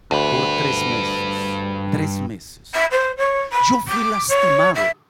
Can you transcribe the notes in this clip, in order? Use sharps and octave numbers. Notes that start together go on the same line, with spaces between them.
D2 G2 B4
E5
C5
C#5
B5
D6
C#5
E5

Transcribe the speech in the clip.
por tres meses, tres meses. Yo fui lastimado,